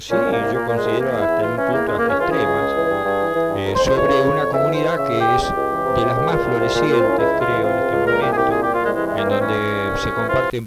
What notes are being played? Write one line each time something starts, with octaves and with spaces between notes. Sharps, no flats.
A#2 C#4
C2
A#3
C2
A#2 A#3
A#2 A#3
G#3
C2
E3 A#3
E2
E4
E2
E3 F4
E3 C#4
E2 A#3
C#2 G#3
C#2 A#3
C#4
E3 F4
C#3 G#4
C#2
C#2
E3
G2
G2
E3
E3
G2
F2 A#4
C5
F2
C5
E3 C#5
C#3
F2
F2
E2 E5
E2
C5
E3
C#3 E5
E2
G4
E2
C#2 G4
C#2
E3
C3
C#2
C#2
A#2 F4
C2
C2
A#2 G#3
A#2 A#3
C4
C2 C#4
C#2 E4
C#2
F4
E3
C3 F4
C#2
C#2
A#2 A#4
C2 G4
G#4
C2 G4
A#2 G#4
A#2 G4
F4
C2 G#3
E3 G#3
G2 G#3
A#3
G2 C4
E3 C#4
E3
G2
C2
C2
E3
C3 F4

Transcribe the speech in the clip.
sí yo considero hasta en un punto hasta extremas, eh, sobre una comunidad que es de las más florecientes, creo, en este momento, en donde se comparten